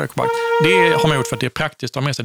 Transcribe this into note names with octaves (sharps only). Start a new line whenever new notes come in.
A#4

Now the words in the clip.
det kompakt. Det har man gjort för att det är praktiskt att ha med sig.